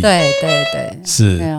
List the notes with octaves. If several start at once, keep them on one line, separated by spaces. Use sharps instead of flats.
C#5
E5